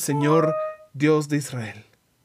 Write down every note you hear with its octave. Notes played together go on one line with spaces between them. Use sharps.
A4
E4
D5
D#5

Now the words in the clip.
Señor, Dios de Israel.